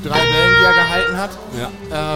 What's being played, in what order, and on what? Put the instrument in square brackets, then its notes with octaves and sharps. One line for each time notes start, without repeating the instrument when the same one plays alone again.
[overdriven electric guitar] A#4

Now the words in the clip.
drei Bällen, die er gehalten hat. Ja.